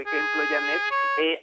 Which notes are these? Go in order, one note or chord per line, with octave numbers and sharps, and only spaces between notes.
G#4
C#5